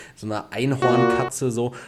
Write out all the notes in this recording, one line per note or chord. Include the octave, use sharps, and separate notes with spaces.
A#2 F#4